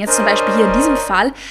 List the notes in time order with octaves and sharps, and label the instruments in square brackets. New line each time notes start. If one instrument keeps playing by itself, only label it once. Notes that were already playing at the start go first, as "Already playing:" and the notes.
[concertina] C#4 D4 A#4 C5 D5 D#5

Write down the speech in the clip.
Jetzt zum Beispiel hier in diesem Fall